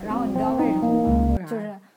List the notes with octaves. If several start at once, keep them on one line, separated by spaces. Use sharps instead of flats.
C4
C4
D#4
A#3
C#2